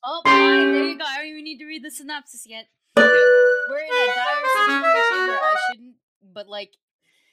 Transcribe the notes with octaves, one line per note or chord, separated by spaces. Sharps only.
A3 C#4 G4 C6
B4 D5 F#6
B4
F#5
D5
C5
G#4
C#4
E5
A#4
F#4
C#5
D#5
F#5